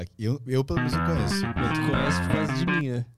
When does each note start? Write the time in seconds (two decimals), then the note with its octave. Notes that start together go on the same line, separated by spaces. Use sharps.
0.77 B2
0.92 E2
1.16 C#2
1.30 G3
1.43 A#2
1.56 D2
1.70 D#3
1.93 A1
2.09 F2
2.33 G#2
2.48 C3
2.67 D3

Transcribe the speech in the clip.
Eu, eu pelo menos não conheço. Mas tu conhece por causa de mim, né?